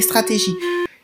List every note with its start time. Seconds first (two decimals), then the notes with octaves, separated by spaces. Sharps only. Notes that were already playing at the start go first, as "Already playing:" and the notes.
Already playing: F#4
0.60 F4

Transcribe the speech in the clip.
stratégies.